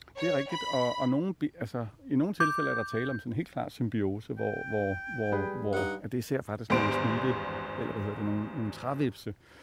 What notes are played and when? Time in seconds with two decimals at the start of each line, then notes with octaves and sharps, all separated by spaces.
0.18 C#5
0.50 B5
2.40 D6 G6
4.38 G5
5.32 G3 G#4 B4
5.73 G2 D#4 F#5
6.70 G#1 E2 G2 B3 C5 D7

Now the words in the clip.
Det er rigtigt, og, og nogle, altså, i nogle tilfælde er der tale om sådan en helt klar symbiose, hvor, hvor, hvor, hvor at det ser faktisk nogle snylte eller hvad hedder det, nogle, nogle trævipse,